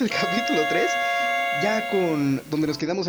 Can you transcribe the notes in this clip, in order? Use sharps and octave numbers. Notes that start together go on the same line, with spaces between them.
C#5 F5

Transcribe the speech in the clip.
el capítulo 3 ya con donde nos quedamos